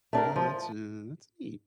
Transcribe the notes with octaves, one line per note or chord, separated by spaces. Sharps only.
A3 D4 G4 A#4
F3